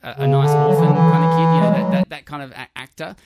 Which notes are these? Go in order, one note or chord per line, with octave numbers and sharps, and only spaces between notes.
C#3
D3
F#3
E3
D3
E3
G#3
F#3